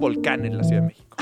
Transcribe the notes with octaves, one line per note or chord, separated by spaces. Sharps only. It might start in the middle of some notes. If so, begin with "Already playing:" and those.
Already playing: D4
A#3
A2
E3